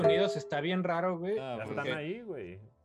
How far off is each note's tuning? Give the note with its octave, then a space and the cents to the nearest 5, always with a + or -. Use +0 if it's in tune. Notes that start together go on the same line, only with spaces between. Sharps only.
G#4 -35 E5 +0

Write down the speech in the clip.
Unidos está bien raro, güey. Ah, Ya pues, están porque ahí, güey.